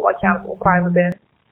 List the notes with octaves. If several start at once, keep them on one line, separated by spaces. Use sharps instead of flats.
G3
F3